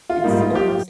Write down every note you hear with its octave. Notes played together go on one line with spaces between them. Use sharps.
F4
G#2 G3 A#3 D#4
F4
G4